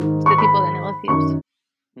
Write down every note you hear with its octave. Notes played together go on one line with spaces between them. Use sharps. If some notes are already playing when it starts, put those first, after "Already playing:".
Already playing: G#2 D#3
C#6
B5
F#2 D#3 C#6